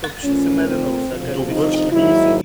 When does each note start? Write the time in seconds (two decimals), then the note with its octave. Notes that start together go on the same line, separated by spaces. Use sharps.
0.24 A#2 F3 A3 C#4
0.66 C4
1.07 D2 C3 F3
1.50 D#4
1.91 G#2 D#3 F#3 A#3 E4